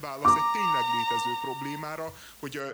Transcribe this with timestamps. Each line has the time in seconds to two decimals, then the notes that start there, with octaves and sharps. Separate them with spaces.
0.25 A#5 D6